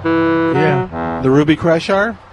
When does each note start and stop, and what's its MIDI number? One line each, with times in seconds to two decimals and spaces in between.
0.05 0.53 52
0.54 0.82 54
0.89 1.21 40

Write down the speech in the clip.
Yeah. The Ruby Crush are?